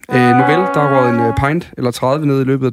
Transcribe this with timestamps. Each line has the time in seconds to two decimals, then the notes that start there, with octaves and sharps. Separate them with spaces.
0.10 B3
0.40 C#4